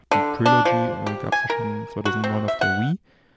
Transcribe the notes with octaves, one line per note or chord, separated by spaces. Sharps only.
D3
D4
F3
G4
G#5
A#4
F#4
C4
E5
F#5